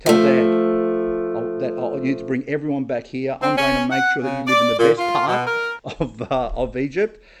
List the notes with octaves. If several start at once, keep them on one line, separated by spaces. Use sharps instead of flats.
F3 A3
C4
C#4
F#5
C#3
D5
A#2
F4
B2
A#4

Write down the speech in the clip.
Tell dad I'll, that I need to bring everyone back here. I'm going to make sure that you live in the best part of, uh, of Egypt